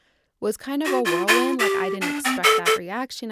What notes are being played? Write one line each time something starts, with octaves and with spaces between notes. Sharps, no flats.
F#4
F4
F4
G4
D4
C4
A4
A4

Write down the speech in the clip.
was kind of a whirlwind. Like, I didn't expect that reaction.